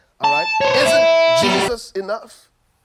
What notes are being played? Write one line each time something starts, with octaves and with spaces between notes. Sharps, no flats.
A5
C5 C#5
E4
F#3 G3